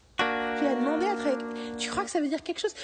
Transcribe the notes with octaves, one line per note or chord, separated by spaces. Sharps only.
A#3 D4 F#4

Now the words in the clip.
Tu l'as demandé à travailler. Tu crois que ça veut dire quelque chose?